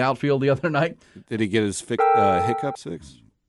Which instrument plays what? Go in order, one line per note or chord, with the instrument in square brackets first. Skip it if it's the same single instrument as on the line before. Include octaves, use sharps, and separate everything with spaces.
[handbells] A4 A#4 G5 E6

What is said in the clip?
outfield the other night. Did he get his fic- uh, hiccups fixed?